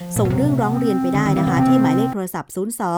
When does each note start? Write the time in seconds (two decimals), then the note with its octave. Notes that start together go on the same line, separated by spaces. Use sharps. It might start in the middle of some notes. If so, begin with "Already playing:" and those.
Already playing: F3
0.16 A#2
0.25 B2
0.30 C3 F#3
0.45 A3
0.59 B3
0.73 C4
1.14 D3
1.26 D#3
1.35 E3 A#3
1.46 C#3 B3
1.57 C3 C4